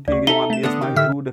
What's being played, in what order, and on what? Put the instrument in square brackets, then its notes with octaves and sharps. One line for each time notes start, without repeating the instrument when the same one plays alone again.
[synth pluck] D2 F#4 [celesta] D5
[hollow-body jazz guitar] D#4 A4 [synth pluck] E5 A#5 [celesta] G7
[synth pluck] A3 E7
[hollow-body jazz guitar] D3 B3 D4 [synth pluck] D#6
[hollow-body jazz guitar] D#3 G4
[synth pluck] D3 E5 E6 [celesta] F6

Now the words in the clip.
teriam a mesma ajuda